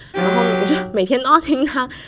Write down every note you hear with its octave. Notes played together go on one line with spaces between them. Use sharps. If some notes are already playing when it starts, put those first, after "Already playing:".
F#3 G4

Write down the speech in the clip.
然后我就每天都要听他